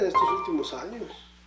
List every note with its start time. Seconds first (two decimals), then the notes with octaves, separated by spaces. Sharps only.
0.15 C6
0.21 A#5
0.28 D6